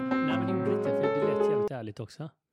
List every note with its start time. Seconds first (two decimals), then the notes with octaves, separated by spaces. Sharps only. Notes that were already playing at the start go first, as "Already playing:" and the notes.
Already playing: C4
0.11 C4
0.30 A2
0.48 F#3
0.67 G#3
0.85 C#4
1.03 A4
1.22 G#3
1.40 G#4